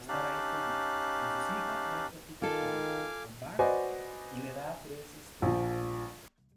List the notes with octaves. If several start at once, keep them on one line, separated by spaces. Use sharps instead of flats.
C#4 D#4 G4 F5 A5 F#6
D#3 F4 A4 F5 G#5 D6
F#4 B4 C5 D5 D#5 G#5
A#1 F3